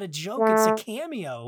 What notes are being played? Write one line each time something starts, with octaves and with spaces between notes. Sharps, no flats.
A3